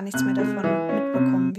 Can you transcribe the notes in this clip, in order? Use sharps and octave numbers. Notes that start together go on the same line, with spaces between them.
C3 F#6
G#3
E3
C#4
C3